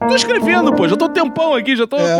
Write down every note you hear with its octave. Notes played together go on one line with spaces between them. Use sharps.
A#3
A#3
A3
A#3
C4
D4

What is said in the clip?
Tô escrevendo, pô. Já tô um tempão aqui, já tô É.